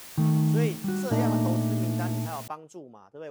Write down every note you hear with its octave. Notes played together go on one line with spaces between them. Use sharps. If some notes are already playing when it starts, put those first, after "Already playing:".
D#3 A3
G3 F#4
A#2 A3 D4 D#4